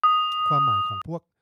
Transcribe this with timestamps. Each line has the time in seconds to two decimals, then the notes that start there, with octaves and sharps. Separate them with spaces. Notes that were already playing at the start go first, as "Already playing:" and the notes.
0.04 D#6